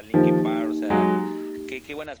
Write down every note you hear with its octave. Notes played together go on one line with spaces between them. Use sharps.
D#3 F3 A#3 D#4 G4
F#3 G#3